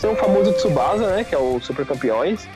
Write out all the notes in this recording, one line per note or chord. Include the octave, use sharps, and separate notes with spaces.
C5